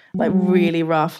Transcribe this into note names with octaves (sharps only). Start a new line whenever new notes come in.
F#3
A#3
A3
G3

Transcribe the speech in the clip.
Like really rough.